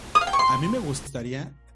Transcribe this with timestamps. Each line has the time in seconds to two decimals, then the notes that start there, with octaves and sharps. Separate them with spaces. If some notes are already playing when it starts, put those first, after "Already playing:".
0.15 D#6
0.21 F5
0.27 G5
0.33 C#6
0.39 C6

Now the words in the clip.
A mí me gustaría